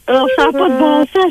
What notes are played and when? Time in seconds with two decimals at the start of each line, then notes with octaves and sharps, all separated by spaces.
0.10 C5
0.24 C5
0.38 A#4
0.53 C#4
0.67 C4